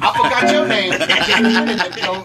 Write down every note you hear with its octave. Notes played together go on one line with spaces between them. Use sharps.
A#5 B5
A3 C4 F#4 D5 F5
A#3 A4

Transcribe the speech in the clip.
I forgot your name. Just a minute ago.